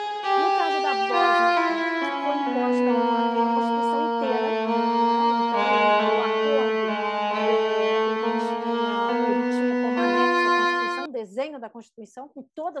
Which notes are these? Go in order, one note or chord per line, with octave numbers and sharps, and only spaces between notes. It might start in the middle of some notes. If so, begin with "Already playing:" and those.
Already playing: G#4
G4
F4
E4
C#4
B3
A#3
A#3
A3
A#3
G#3
A3
G#3
A3
A#3
A#3
B3
F4